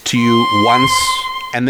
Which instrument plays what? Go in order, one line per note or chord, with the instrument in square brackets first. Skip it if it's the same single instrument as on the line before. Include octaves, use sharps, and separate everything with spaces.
[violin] C6